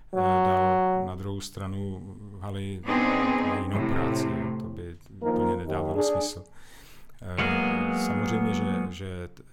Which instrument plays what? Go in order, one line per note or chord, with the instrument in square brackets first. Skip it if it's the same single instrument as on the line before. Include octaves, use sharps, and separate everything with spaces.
[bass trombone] F#3
[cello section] B3 C4 D4 D#4 G#4
A2 C3
[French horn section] D#3 F3 A#3 A#4
D#2
D4 G#4
[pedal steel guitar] F#3 G#3 A#3 B3 G#4